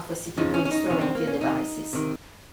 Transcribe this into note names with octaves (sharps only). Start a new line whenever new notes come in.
F2 C#3 F3 D#4
C#4
C#4
D#4
C2 C3 D#3 C#4
C4
A#3
C#4
C2 C3 D#3 D#4
C3 D#3